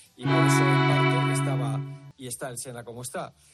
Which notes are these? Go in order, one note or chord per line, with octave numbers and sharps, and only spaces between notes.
C#3 E4 F#4